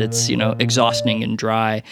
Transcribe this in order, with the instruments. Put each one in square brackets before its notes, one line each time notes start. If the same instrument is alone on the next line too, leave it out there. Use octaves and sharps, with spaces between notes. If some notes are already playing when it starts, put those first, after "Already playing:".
Already playing: [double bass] A#2
[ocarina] A#4
[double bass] A#2 [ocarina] C5
[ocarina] D5